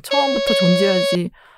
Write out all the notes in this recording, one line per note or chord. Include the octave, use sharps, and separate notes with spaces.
C#5
C#5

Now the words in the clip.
처음부터 존재하지